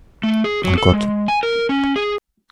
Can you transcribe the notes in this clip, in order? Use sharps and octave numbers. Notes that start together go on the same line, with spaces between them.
A3
G#4
F#3
A4
G#3
G#5
A#4
C#4
G#4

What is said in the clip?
mein Gott.